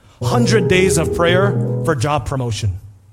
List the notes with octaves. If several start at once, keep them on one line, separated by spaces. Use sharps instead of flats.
B2 B4
B4
A#4
G3
G#4
E2 G4
G#4
G4
A#3 G#4
G4
B2 G#4
A#4
G#3
B4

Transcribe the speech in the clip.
100 days of prayer for job promotion,